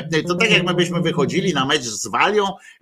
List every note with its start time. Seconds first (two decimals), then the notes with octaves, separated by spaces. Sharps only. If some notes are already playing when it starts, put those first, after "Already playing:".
Already playing: D3 E3
0.25 F3
0.38 F#3
0.51 D#3 F3